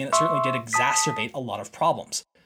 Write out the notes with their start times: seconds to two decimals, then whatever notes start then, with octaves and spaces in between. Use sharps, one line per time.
0.13 E5 C6 C#6 E6
0.73 A5 D#6 B6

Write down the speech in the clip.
and it certainly did exacerbate a lot of problems.